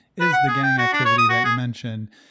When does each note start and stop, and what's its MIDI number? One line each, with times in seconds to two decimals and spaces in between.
0.20 0.30 71
0.33 0.43 78
0.48 0.63 68
0.63 0.77 79
0.78 0.90 66
0.93 1.05 62
1.05 1.15 73
1.18 1.30 87
1.30 1.42 66
1.45 1.54 68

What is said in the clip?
is the gang activity that you mentioned.